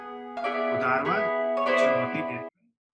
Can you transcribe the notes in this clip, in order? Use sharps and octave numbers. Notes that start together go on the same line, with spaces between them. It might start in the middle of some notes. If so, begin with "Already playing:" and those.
Already playing: B3 G#4
F5
B3 E4 G#4 D5 E5
B3 E4 G#4
C#5
B3 E4 G#4 C5 D5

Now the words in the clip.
उदारवाद खुद को चुनौती देने में